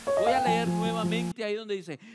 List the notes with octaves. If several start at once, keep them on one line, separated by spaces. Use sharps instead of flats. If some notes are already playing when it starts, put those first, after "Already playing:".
C#5
D#5
F5
G5
F3 G#5
F3
F3
F3